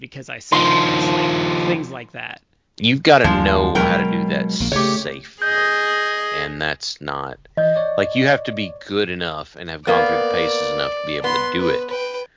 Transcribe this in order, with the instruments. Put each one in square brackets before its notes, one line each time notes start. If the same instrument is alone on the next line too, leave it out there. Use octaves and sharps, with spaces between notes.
[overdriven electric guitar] D#3 F3 [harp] C6
[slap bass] D#2 G3 [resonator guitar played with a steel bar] F3 G#3
[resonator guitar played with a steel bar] B2 A#4 G5 [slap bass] F#3 G#3
[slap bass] A#1 A#3
[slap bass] C#3 A3 [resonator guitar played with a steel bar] G4 C#5
[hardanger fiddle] G#4 D#5 [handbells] G6
[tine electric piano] E3 G6 [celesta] D#5
[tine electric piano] C#5 D5
[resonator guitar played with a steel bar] A#3 B3 [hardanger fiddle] D5
[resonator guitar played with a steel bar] B3 [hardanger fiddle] C6
[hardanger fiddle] B4
B4 G5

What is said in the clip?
because I suck at this like things like that. you've got to know how to do that safely. And that's not like you have to be good enough and have gone through the paces enough to be able to do it